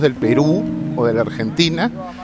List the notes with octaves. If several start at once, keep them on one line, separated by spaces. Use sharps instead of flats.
C3 D#4
F3 A#3
D3
G3 A#3
D#3
A#3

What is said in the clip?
del Perú o de la Argentina,